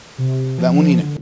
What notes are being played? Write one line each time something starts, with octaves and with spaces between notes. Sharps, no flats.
C3
F3
D3